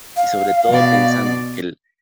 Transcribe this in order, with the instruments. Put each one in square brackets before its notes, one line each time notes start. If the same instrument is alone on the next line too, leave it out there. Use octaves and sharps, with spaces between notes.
[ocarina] F5
[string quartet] B2 D5